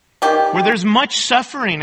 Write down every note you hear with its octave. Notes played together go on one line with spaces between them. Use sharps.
D#3 G4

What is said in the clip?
where there's much suffering.